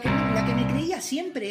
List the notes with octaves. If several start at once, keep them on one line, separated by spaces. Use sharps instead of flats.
C2 A#2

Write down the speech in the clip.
que, la que me creía siempre